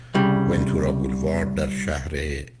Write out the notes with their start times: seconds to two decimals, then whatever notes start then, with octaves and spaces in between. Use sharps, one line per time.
0.14 C2 C#3 G3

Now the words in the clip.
ونتورا بولوار در شهر